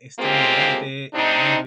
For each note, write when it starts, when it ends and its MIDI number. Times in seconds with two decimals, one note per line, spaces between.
0.19 0.85 45
0.19 0.85 56
0.19 0.85 58
0.19 0.85 60
0.19 0.85 65
0.19 0.85 67
1.14 1.59 48
1.14 1.59 60
1.14 1.59 62
1.14 1.59 63